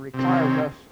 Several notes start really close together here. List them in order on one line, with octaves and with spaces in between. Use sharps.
C3 C4 D#3 C#4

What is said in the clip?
requires us